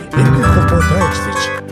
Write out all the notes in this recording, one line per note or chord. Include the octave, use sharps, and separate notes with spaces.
C3 D#3
E2 G2 D5 E6 G#6
D6 F#6 B6 D#7
C5 A5 C#6
C5 C#6 D#6 G#6 B6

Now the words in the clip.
эргэх холбоотой ажиллаж